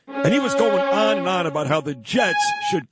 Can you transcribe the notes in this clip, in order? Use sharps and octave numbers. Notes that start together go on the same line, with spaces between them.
C#4
G#5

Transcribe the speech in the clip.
And he was going on and on about how the Jets should